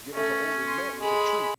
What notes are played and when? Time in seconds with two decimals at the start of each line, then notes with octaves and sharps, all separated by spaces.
0.14 A3 C#4
0.67 C6
0.99 G#3 B5